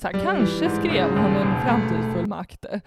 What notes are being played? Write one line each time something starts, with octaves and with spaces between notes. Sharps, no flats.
G3
E3
G#2
C#3
D#2
E1
A3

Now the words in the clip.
Så här, kanske skrev hon en framtidsfullmakt.